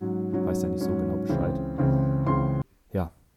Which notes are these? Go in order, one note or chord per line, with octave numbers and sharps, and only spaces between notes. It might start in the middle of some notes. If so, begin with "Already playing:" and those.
Already playing: G#2 F#3 C#4
G#2 F#3 C#4
G#2 F#3 C#4
C#2 C#3 E3 C4
C#2 C#3 E3 C4
C#2 C#3 E3 C4 C6